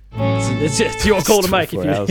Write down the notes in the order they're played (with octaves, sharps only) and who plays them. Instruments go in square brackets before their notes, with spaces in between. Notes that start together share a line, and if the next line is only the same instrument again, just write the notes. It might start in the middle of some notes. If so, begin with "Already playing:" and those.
[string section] A1 A2 F#3 C#4 A4